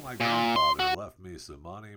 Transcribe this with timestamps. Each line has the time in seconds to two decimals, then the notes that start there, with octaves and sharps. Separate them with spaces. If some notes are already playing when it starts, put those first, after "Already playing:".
0.20 A#2
0.56 C6
0.79 F#4